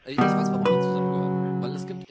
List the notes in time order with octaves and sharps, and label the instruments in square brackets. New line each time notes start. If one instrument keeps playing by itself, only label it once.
[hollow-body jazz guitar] B2 G3 [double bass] D#3
[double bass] C#3 F#3 [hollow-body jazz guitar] B4